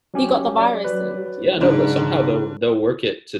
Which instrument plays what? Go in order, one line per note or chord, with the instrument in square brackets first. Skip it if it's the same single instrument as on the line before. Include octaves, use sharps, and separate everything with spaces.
[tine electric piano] F#3 C#4 G4
D5
F#3 B4
[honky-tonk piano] G#2 D4 [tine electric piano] C#3